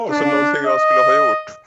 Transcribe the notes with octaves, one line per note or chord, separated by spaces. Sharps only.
D4
D#5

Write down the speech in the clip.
låter som faktiskt. någonting jag skulle ha gjort.